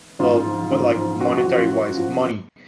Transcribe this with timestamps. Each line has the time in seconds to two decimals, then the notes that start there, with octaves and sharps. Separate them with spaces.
0.20 G#2 F4
0.45 F3
0.71 G#2
0.96 F3
1.21 F#2 F#4
1.37 F#4
1.46 F3
1.55 F4
1.72 F#2
1.97 F3